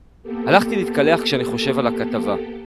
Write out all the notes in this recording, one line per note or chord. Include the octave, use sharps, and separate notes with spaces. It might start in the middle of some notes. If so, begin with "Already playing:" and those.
A#3 B3 G4 A4